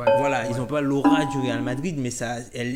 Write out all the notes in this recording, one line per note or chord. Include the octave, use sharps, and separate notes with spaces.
C#5 A5
C#4 D4 B5